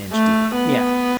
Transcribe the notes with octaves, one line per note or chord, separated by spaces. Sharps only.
A3
B3